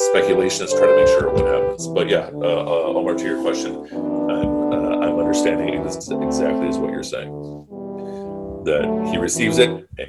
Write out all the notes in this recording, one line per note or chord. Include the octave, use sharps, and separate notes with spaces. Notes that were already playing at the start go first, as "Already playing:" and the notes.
Already playing: G4 B4
G2 E3
G2 D3 A4 C5
E2 D3 G4 B4
E2 C3 E3
D2 D3
F#2 E3 C4 E4
D2 D3
F#2 E3 B3 D4
D2 D3
D2 D3
F#2 E3
D2 D3 A3 C4
G2 E3
D2 D3
E2 B2 G3
G2 E3
G2 D3 F#3 A3
F#2 E3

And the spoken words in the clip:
speculation is try to make sure what happens. But yeah, uh, uh, Omar, to your question, I'm, uh, I'm understanding it is exactly as what you're saying. That he receives it and